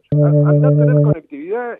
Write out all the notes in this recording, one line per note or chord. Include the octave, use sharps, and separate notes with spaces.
D3